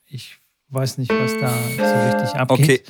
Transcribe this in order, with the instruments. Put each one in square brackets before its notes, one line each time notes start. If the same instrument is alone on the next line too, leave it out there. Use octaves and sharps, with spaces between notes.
[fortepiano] A3 [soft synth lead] C#7
[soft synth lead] G#3 [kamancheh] D4 F5 [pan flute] C5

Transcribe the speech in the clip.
Ich weiß nicht, was da so richtig abgeht.